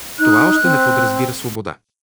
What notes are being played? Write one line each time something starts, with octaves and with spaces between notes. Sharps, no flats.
D#4 F#6
C4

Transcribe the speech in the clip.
това още не подразбира свобода.